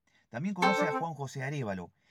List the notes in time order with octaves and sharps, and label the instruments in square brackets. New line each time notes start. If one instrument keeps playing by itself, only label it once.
[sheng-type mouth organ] C4 [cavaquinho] A4 C5 G5
[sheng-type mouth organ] D4
C4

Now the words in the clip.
También conoce a Juan José Arevalo,